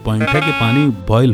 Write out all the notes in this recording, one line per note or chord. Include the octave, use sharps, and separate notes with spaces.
D#3
C#4
F3
C#4